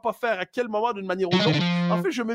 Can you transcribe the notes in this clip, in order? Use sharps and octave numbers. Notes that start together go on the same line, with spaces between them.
F#3
G#3
D#3
D3
F3